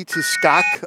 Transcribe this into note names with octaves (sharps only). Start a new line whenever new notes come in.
F#6 A#6
C#7
G#5 D#7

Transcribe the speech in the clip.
er til skak,